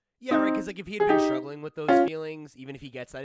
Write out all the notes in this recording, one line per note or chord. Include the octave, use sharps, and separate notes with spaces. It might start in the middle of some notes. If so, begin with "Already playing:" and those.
C4 D#4
G#4
D#4 G4
C#4 F4